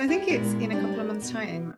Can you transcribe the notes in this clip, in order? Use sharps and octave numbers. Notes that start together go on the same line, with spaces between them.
E4 F4 G4 G#4
A#2 G#3 A#3 B3 E4
G3 D4 C5 D5
A#3
B2